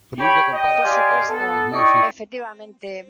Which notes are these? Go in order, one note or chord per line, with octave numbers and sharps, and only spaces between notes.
G4 C#5 G5 B5 C#6
D#5 G5
G4 D5 D#5 F5 G#5 C6
B3 A4
D#4 E4 G4 D5 D#5 C#6